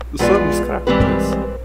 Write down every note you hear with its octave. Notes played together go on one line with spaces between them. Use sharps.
E2 G#3 F4 B4 D5 G#5
E3 G3 G#3 C4 G4 B4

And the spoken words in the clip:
somos crápulas.